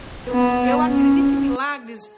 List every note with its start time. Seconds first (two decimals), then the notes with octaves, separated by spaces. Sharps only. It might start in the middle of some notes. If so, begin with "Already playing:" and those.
0.31 B3
0.88 C#4